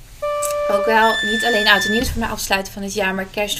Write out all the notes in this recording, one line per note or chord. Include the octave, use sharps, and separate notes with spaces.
D5
A6